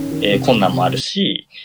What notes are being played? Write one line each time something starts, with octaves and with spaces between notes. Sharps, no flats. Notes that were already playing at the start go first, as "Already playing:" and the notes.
Already playing: D#3 C#4
D#3
C3
C4
C3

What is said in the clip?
えー、困難もあるし、